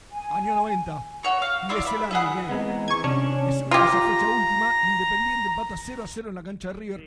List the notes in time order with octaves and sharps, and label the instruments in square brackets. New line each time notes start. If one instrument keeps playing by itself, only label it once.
[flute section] G#5
[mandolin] F#4 C#5 C#6
F5
E4 D5 E5 C6
E5 B5
E4 G#4 F#5
[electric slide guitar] E3 G#3 B3 [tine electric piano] C4 A#5
[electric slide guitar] E3 [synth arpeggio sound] C#6 G#6
[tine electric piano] C3 [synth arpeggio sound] C#4 [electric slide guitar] D4
[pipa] F4 G4 [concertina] A#5